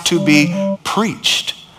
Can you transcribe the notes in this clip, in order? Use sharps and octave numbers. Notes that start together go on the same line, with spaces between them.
G3
G3
F3
G3